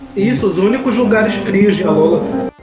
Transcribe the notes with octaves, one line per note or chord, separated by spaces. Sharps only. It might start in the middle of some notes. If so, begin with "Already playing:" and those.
Already playing: C4 C#4
C4
C#4
C4
A#3
B3
G#3
G#3
G3
G3
G#3
G#3
G3
A3
A#3
C#4
C4